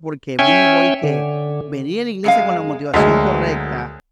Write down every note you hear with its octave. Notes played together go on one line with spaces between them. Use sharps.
C#4 C#5 E5 G5 G#5
D3
F#2 G#3 F5
D2 F#3 G#3 A#3